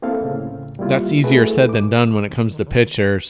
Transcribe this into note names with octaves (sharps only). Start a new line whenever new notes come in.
A#3 C4 E4 A4 F5
A2 C#3
G3 A#3 E4 F4
A3 E4 F#4 G#4 A4 B4
D6